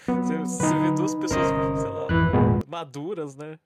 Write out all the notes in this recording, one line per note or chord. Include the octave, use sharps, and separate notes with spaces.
F#3 B3
D3 F#3 D#4 B4
G1 C3 C#4 A#4 C5 D#5
G#1 F2 E3 B4 F#6
A#2 G#3 B3